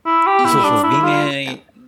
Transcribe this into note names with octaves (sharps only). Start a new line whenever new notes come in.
E4
G4
E4
D4
E4
F4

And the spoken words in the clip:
いいねそうそう、B 面、